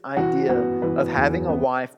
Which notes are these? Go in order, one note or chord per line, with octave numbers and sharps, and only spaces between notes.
E3 F#4
B3 F#4
E3 B4
E2
B3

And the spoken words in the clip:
idea of having a wife